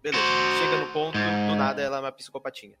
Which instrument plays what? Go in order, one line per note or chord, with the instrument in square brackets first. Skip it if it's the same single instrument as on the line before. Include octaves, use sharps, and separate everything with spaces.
[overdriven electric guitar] F#4 C5
G#2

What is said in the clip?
Beleza. Chega no ponto, do nada ela é uma psicopatinha.